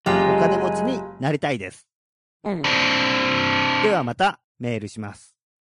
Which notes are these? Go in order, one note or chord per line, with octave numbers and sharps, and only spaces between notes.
F#1 G#3 F4 G4 G#5
C4 D4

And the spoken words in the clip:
お金持ちになりたいです。うん。ではまたメールします。